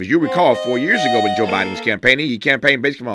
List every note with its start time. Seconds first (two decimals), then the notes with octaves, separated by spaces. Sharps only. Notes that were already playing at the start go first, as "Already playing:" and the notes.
0.21 C4 F#5
0.51 D#5
0.90 D#5 F#5
1.44 A#3 A4